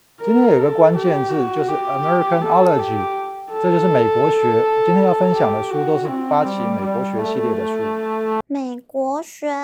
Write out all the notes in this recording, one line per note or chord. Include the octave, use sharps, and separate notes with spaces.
A#4
A4
G4
F#4
G4
A4
G4
A4
G4
F#4
C4
G3
G3
A3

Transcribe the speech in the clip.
今天有一个关键字就是 Americanology，这就是美国学。我今天要分享的书都是八旗美国学系列的书。美国学